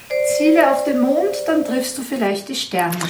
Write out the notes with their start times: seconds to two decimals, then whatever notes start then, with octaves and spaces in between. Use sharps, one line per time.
0.10 C5 D5